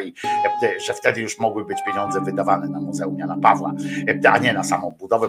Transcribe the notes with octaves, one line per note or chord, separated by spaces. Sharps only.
G#4
G#4
G5
D6
D3 G3 C#4 D4